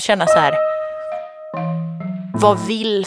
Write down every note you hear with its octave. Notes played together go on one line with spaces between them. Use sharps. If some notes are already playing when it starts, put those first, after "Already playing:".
D#5 E6
F5
E3 F5
F#3
A2